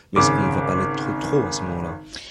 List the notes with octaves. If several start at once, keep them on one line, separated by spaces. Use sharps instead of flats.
G#1 C#3 D6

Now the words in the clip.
Mais est-ce qu'on ne va pas l'être trop à ce moment-là?